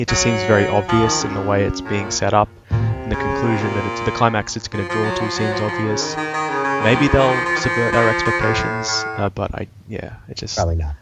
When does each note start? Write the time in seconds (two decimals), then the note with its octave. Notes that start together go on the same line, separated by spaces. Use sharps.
0.08 F#3
0.88 F3
1.05 D#3
1.21 F#2
1.85 A2
2.01 A#2
2.72 A#2
2.81 C3
3.13 C#3
3.45 C3
3.61 A#2
4.73 F3
4.90 F3
5.04 F#3
5.20 F3
5.37 F#3
5.53 F3
5.68 F3
5.84 C#3
6.01 D#3
6.17 D#3
6.34 D#3
6.49 C#3
6.64 C#3
6.80 D#3
6.97 F3
7.08 C#3
7.18 D#3
7.29 F3
7.46 F3
7.57 D#3
7.60 F3
7.92 F3
8.25 F3
8.40 A2
8.88 A2